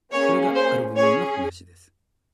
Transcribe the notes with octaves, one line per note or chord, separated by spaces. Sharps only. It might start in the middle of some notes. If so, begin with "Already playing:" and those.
A#3 C#4 G#4 C#5
C5
C#4 G#4 C#5